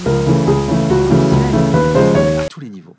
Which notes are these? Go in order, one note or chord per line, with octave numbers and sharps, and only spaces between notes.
C#2 A#4
C#3 E3 A3
C#2 G#4
C#3 E3 A3
C#2 F#4
C#3 E3 A3
C#2
C#3 E3 A3
D#2 B4
C#3 F3 G#3 C5
D#2 C#5